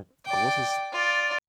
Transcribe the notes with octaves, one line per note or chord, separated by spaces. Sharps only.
D5 G5
F4 D5